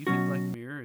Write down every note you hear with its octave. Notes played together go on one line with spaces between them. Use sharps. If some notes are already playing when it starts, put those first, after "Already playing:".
B2 F#3 C#4 F#4